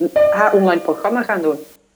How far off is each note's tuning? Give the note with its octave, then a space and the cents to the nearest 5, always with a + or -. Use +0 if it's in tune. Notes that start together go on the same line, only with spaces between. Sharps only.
D5 +30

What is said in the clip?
haar online programma gaan doen.